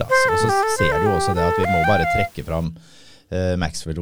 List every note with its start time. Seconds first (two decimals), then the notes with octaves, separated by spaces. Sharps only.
0.10 C5
0.29 A4
0.49 G4
0.63 A4
0.78 C5
0.92 A4
1.06 G4
1.35 A4
1.64 F5
1.84 G5
2.04 F5